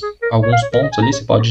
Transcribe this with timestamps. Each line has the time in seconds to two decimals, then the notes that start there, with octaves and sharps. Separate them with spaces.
0.03 G#4
0.23 A#4
0.43 C#5
0.52 F5
0.62 C#5
0.73 A#4
0.83 D#5
0.93 G#5
1.02 A#5
1.12 C#5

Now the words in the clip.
hum. Alguns pontos ali você pode